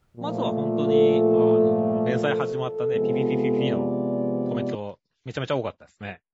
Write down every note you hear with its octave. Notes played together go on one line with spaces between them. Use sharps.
A#2 F3 A3
A4
A4
C3 F3 G#3 B3
D5